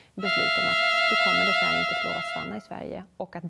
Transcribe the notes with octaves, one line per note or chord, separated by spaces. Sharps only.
E5 F5